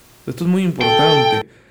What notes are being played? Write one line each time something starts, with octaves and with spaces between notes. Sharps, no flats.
A4 G5